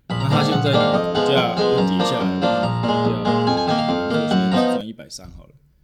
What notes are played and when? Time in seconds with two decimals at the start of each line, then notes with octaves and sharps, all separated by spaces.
0.10 A#1 B5
0.20 A#5
0.30 G#2 D#3 A#3 D4 A#5
0.41 G#5
0.52 A#1 F#5
0.66 F5
0.73 G#2 D#3 A#3 D4
0.80 F5
0.94 F2 D#5
1.15 F3 G#3 B3 F#5
1.37 F2 F#5
1.57 F3 G#3 B3 G#5
1.78 F#2 A#5
1.99 F3 A#3 D4
2.20 F#2
2.42 F3 A#3 D4
2.63 A#1 A#5
2.83 A#2
2.89 G#3
3.05 A#1
3.25 A#2 G#3
3.47 F2 G#5
3.57 G#5
3.67 D#3 A#3 G#5
3.79 F5
3.89 F2
4.10 D#3 A#3
4.31 F#2 F#5
4.51 F3 B3 D#4 A#5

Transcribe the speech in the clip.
那它现在股价又跌下来，我可能赔掉。比方说，我现在只赚一百三好了，